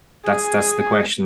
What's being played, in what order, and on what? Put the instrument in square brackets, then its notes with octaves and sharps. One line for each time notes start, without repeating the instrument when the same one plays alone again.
[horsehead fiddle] G#4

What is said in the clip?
That's that's the question.